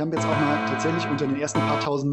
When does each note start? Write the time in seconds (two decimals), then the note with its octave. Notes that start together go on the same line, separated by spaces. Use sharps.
0.17 A2
0.32 G#2
1.55 A2